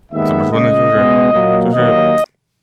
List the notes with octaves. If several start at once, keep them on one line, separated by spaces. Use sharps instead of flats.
D#2 D#3 G#3 B3 E5
C#2 C#3 G#3 D#5
C#2 B2 G#3 B3
A#2 F#3 A#3
D#2 D#3 F#3 A#3 D#5